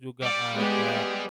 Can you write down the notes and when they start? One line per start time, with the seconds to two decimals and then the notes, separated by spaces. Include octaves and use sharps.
0.22 G3 D5
0.57 G#3 B3 G4 G#4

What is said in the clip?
juga ada,